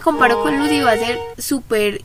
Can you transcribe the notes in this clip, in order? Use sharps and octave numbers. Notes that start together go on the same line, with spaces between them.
G#3 A#4
A#4 F#5